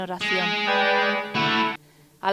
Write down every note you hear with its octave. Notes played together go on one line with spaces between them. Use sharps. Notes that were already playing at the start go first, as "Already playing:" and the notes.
G#3
B4 D5 G5
A3 E4 F#4 F#5